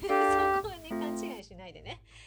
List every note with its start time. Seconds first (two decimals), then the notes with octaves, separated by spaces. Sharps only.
0.09 D4 G4 A4 D5 F5
0.91 A3 C4 F4